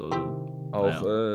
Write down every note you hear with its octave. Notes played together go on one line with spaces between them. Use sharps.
C3 D#3 C4 E4 G4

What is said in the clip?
Also, Auch Naja.